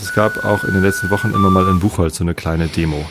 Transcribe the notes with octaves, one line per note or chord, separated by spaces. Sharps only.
F#6
D6